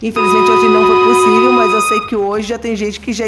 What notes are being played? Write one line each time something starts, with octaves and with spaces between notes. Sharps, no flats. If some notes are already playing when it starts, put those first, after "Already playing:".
F#4 B5 D#6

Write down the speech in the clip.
Infelizmente hoje não foi possível, mas eu sei que hoje já tem gente que já